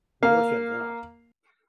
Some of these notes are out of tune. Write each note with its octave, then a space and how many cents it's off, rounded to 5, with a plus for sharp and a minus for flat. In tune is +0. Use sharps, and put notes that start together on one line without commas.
A#3 +0 F5 +0